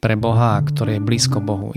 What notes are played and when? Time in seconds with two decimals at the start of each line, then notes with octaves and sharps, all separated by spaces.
0.21 A#2
0.51 D3
0.85 D4
1.15 C3
1.31 D4